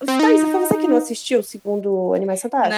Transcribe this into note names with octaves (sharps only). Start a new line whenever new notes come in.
C4
D#4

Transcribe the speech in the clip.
Thaís, foi você que não assistiu o segundo Animais Fantásticos?